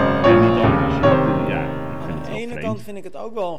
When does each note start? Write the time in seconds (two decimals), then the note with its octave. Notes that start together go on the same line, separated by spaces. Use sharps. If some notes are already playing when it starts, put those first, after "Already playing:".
Already playing: G#1 F#2 C#3 C5 D#5
0.24 A#1 A#2 F3 C#5
0.63 F1 D#2 C#3
1.03 C3 D#3 C#5
1.11 C5